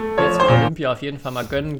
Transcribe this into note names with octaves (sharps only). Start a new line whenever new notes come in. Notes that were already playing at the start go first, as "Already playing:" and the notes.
Already playing: A3
F3 C#5
C5
A#2